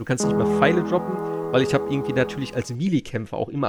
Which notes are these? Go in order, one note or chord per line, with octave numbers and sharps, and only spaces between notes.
E2 G#3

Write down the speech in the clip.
Du kannst nicht mal Pfeile droppen, weil ich habe irgendwie natürlich als Melee-Kämpfer auch immer